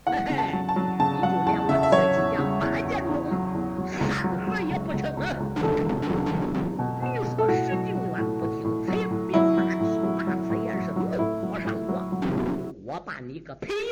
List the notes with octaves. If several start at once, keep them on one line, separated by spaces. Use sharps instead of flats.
E2 F#5
C#3
A5
F#3
A5
F#3
C#3 A5
F#3 F#5
E2 A5
C#3 E5
E5
F#3 C#5
E2
C#3
E2
E2
E2
F#3
E2
F#3
C#2
F#3
F#3
C#2
C#2
C#2
C#2
C#2 A4
C#2
F#3
F#3
F#3
B2
B2
B2
A4
A2 F#4
F#3
F#3
A2
A2
A2
F#3
A2
F#3 E4
F#3
A2
F#3
F#3
A2
F#3
F#3
A2 E4
F#3
A2
F#3
F#3
F#3